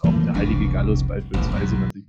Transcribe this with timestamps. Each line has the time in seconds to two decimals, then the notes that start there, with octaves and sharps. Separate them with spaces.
0.04 E3 A3 A#3
0.34 F1 C2 B2 D4
1.34 E1 A1 D#2
1.52 B1 E2 G2